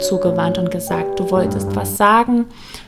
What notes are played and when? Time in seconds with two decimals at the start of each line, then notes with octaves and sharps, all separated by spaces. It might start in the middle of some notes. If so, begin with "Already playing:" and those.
Already playing: D4 F#4 C#5
0.27 A2
0.87 G4 B4 D5 G5
1.36 A2
1.47 G2
1.67 G2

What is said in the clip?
zugewandt und gesagt, du wolltest was sagen,